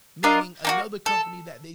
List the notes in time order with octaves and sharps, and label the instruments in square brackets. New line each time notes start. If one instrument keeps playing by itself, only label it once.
[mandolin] D4 F4 A#4 D#5
A#3 D#4 F#4
A4